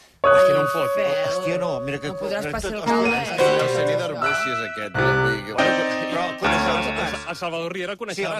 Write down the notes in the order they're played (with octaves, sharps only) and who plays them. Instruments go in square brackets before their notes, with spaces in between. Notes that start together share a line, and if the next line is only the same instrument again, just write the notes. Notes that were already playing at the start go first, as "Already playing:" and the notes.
[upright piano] C#5 D#6 F#6
[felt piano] A#3 A#5
D#7
[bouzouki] E4 F#4 G4 [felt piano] C5
[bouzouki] B2 G3
[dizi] E5 [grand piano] E6 F#6 D7
[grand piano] C2 C3 [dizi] F#6
[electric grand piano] C4 D#4 D5 D#5 G5
D2 C#5 F6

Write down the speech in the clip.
Hòstia, Ai, no em fot. Fel. Hòstia, no, mira que... No podràs que passar tot- alcalde, hòstia, És que no si deu ser ni saps això. d'Arbúcies, aquest. Vull, vull, dir que- Bueno, Però i cotxes coneixeràs el, el Salvador Riera, Sí, coneixeràs